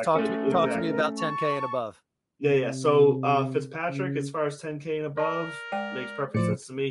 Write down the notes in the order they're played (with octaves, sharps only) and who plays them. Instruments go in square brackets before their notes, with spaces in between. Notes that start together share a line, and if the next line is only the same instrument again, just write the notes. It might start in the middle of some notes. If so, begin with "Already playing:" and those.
[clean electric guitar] A3 C#4
[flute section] A#4
A5 C#6
[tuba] C3
C#3
[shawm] A#4 [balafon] D5 A5
[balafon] G#3 G5 [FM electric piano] D5
[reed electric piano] A2 [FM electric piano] F3 C5 C#7 [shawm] D5